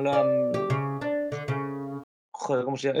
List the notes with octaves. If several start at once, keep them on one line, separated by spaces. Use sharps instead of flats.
D5
G4
C#3
D4
D3
C#3